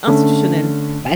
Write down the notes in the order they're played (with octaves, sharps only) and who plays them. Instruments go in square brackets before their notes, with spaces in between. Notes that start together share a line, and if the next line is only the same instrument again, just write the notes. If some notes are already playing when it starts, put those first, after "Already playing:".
[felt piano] D3 A3 C#4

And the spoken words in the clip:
institutionnelle? Bah,